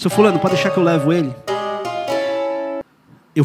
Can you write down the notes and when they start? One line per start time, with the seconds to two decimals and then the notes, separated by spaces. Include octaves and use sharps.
0.10 G3 G#3 E4
0.47 D3 C#5 D#5
1.48 G3 G#3 D#5
1.85 F4
2.08 C#4 E4 A4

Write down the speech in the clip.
seu fulano, pode deixar que eu levo ele? eu